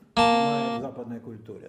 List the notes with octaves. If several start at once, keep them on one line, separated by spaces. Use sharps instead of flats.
A#3 A5